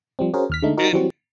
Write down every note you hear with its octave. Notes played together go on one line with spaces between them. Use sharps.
F3 G3 C4
C#4 F#4 G#4 A#4 C5
D#2 F6 B6
D3 G#3 A3 D#4
D#4 F#4 A#4
E3 F#3 G3 C4 F#4